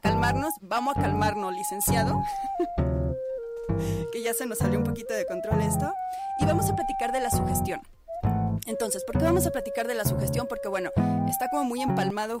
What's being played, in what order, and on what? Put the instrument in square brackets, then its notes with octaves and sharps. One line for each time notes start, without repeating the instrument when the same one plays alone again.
[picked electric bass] G1 G2 E3 G3 [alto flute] A5
[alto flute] G#5
G#5
[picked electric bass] F#1 F#2 D3
[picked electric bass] G#1 F#2 C#3 F#3 [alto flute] G#5
[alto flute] G#5
G5
F5
[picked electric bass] D2 C3 F3 [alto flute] C#5
[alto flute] C5
A#4
[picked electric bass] G#1 G2 E3
[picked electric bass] F2 D3 G3 A#3 [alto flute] B4
[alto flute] A#4
C5
E5
[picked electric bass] F2 C#3 E3 G#3 [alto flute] A5
[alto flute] G5
F#5
G5
[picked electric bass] A1 G2 D#3 G3
F#1 E2 B2 F#3
[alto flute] E5
F5
[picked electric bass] G#1 G#2 E3 A3 [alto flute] F#5
[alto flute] C#5
B4
C5
D5
[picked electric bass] E2 C#3 F#3 B3 [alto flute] C#5
[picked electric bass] E1 D2 C3 [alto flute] C#5
[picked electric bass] G#2 E3 G#3 B3 [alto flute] F#5
[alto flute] G5
F#5
G#5
[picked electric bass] C#3 F#3 [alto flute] G5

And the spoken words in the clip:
calmarnos, vamos a calmarnos, licenciado. que ya se nos salió un poquito de control esto, y vamos a platicar de la sugestión. Entonces, ¿por qué vamos a platicar de la sugestión? Porque, bueno, está como muy empalmado